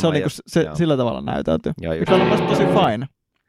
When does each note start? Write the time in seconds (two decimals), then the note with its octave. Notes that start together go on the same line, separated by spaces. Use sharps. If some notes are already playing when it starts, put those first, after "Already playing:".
2.08 B2 D#3 F3 A4
2.45 D2 C#4